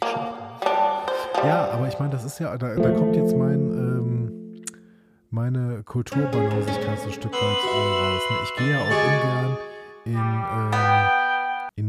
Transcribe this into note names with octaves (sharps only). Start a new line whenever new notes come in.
A#3
G3 D4
C5
F3 G3
F3 A3
C#4
G#4
D2
C#4
C#4
B3 B4 C6 E6 F#7
F#4 E5
D3 A6
G#3 F#4 G#4 G#5 C#6 D6
G3
B3 G5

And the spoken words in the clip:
geschafft. Ja, aber ich meine, das ist ja, da, da kommt jetzt mein, ähm, meine Kulturbanausigkeit so ein Stück weit äh, raus. Ne? Ich gehe ja auch ungern in, ähm, in